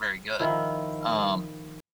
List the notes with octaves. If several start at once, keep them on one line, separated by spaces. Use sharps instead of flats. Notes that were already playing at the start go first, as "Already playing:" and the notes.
D#3 F3 E4